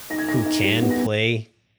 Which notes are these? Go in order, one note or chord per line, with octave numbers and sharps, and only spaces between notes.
D#4 A#6
G#6
D#4 A#6
D#4
G3
B3
A#6